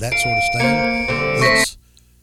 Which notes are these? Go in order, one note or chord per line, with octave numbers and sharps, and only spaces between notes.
F5 D7
A#3 C5 C#7
D3 G3 C4
A3 C4 C5 C#6 A#6 B6